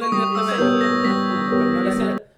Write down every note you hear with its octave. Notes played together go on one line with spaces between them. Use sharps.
C#6
G3 D#6
E6
G#6
B3 G4 A#4 C#5 G6
A#6
G3 B6
B3 G4 A#4 C#5
G3